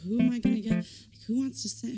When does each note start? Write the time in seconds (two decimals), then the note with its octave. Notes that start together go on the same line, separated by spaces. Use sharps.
0.19 F3 A3
0.45 G3 C4
0.70 F3 A3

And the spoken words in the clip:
who am I gonna get? Like, who wants to sing?